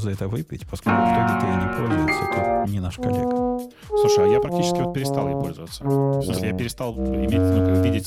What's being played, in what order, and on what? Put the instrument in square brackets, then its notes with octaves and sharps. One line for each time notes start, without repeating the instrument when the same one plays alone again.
[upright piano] F#2 A#2 [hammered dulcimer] F4 F#4 A#4
[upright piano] D#3
[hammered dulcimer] G4 G#4 [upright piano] C7
[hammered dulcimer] A#2 C5 D5
[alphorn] B3
G#4
F3
C#3
[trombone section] C#3
F#2
[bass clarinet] C2
F#2